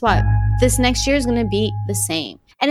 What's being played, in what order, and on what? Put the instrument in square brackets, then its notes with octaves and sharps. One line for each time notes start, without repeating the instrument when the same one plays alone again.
[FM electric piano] A1 G#2 G#5